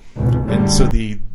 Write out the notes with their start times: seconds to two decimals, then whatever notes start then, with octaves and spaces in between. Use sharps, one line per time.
0.16 G#1 C#2 B2
0.46 F#1 A2 D3 G3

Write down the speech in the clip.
and so the